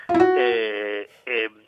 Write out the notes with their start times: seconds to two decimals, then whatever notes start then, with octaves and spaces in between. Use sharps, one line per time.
0.09 F4
0.14 E4
0.20 F#4